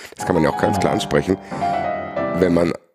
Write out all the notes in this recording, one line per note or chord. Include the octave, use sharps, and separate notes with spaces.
G#1 G#2 E3 G#3 F#5 G#5
G#5 A#5
F#5 G#5
F#5 G#5
F5 G5
D2 D3 G3 F5 G5
F#1 F2 D3 G3
F5 G5
E5 F#5
D#5 F5
E2 C3 E3 G3 D5 E5